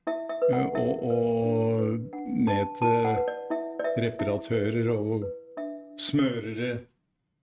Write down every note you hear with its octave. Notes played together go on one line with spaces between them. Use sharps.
E4 E5
E5
B4
F#5
E4 E5
B4
D4
B4
D4 F#5
B4 A5
E4 A5
F#5
B4
D5
E4 E5
D5
B4 E5
E4 E5
B4
E4
B4
D4 E5